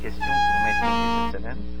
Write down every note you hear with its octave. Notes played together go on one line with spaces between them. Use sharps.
G#5
A#3